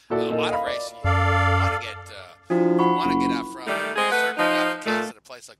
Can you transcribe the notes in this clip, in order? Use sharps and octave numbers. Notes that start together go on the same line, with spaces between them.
A#2 E4 F#4 A4 D5
A#2 A#3 D#4 A4
D#5 F5 B5
D5
F#2 A4 D5 F5
F3 D4 E4 F#4
F#5 B5 C#6
F#1
D#3 G3 A3
G#3 C4 G#4
A3 B4 F#5
F3 D#4
A#2 A3